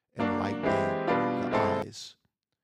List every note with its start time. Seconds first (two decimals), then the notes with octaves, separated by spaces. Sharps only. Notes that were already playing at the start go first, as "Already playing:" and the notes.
0.19 F#3 A#3 D4 F#4
0.63 E3 G#3 C4 E4 G4
1.07 B2 G3 B3 D4 F4
1.51 G#3 C4 E4 A4